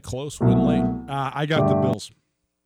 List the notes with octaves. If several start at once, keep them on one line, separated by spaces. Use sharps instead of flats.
C2 B2 F#3 A3
G2 D3 A3 D4 G4